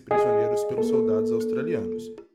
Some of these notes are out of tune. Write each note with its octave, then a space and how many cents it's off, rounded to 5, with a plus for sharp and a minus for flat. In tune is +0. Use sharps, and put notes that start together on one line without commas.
G#4 +0 D#5 -5
A#3 +35 A4 -5